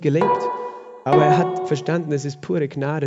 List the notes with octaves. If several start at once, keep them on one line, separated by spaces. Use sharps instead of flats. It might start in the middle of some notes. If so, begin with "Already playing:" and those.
B4
F#4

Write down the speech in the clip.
gelebt, aber er hat verstanden, es ist pure Gnade,